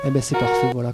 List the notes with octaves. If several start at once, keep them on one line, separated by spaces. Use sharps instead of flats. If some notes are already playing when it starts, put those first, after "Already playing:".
Already playing: C#5
F#4 A#4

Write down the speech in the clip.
eh ben c'est parfait, voilà.